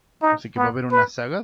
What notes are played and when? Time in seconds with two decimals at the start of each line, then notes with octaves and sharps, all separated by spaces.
0.22 D#4
0.57 B3
0.92 B4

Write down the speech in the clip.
O sea, que va a haber una saga